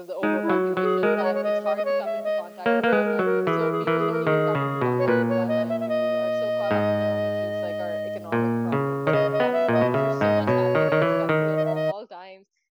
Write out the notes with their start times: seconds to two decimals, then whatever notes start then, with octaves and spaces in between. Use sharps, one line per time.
0.22 G#3 D#4
0.43 E4
0.49 F#3
0.77 F#3
0.83 G#4
1.03 G#3 A#4
1.17 D#5
1.24 C#5
1.35 C#5
1.44 D#5
1.65 D#5
1.77 D#5
1.85 C#5
2.05 E5
2.24 D#5
2.65 A#3 C#5
2.81 A#3 A#4 B4
2.93 G#3
3.05 A#4
3.19 F#3
3.26 A#4
3.46 E3 G#4
3.59 A#4
3.72 G#4
3.85 E3 A#4
3.99 G#4
4.12 A#4
4.24 D#3 G#4
4.55 C#3
4.81 B2
4.99 C#5
5.08 A#2 B4
5.29 C#5
5.48 D#5
5.69 E5
5.80 E5
5.89 D#5
6.71 G#2
8.32 A#2
8.72 C#3
9.06 D#3 C#5
9.13 C#3 D#5
9.33 D#5
9.40 B3
9.53 E5
9.69 A#2 D#5
9.81 B2
9.93 C#3 E5
10.20 G#2 D#5
10.47 B2 C#5
10.75 D#3
10.92 D#3
11.02 E3
11.29 D#3
11.56 D#5
11.65 E5
11.75 D#5